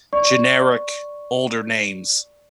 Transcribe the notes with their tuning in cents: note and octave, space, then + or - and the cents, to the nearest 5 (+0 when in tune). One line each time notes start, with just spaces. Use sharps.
D5 +0 C#6 +0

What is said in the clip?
generic older names.